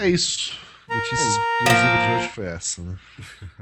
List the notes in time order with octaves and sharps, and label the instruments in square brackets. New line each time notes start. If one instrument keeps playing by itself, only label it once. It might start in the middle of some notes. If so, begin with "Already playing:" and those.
[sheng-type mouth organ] A#4 A#5
[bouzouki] F3 A#3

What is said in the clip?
É isso. Notícia é isso. explosiva de hoje foi essa, né?